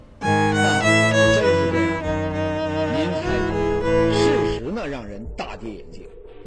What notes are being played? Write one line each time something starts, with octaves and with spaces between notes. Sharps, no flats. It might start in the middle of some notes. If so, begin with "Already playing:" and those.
G#2 D#3 G#5
F#5
A2 E3 E5
C#5
F#2 E3 B4
E4
F#2 D#3 D#4
D#4
F#2 D#3
G#2 E3 F#4
G#4
A2 E3 B4
G#4